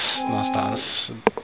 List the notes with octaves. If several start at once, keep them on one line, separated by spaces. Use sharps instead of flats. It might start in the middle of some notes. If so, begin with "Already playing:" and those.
C4 G#5